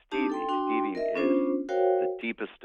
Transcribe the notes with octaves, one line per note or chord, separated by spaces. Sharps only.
C4 D4 D#4 G4 A5 D6
A4 G5 C6
D4 F#4 G5 C6
A#4 D#5 E5
B3 C#4 D4 F4 C5
F#4 A#4 C5 C#5 F5 G5